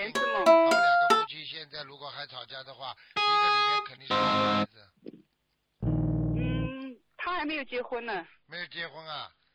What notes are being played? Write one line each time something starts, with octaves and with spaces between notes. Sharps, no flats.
C#5
E4
F5
A4
G#4
G#2 C4
A#1 D#3